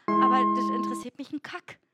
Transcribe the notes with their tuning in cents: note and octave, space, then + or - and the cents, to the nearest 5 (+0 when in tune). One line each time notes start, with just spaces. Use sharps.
G#3 +0 E4 +0 C6 +25